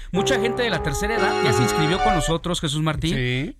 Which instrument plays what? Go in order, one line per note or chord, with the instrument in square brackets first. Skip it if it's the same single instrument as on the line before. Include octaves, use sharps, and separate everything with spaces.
[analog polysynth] C2 [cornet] G4
[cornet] G#4
[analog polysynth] G#2 F#4 F6
[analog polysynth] D5 [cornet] F#5